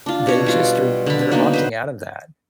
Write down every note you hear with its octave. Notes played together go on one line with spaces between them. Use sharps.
D4 F4
B2 C#5
G3 F4
D3 B5
F#3 A#3 B3 D#4
B4 C5